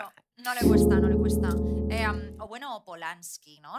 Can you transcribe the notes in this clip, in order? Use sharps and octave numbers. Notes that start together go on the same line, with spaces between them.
D#1 F3 G#3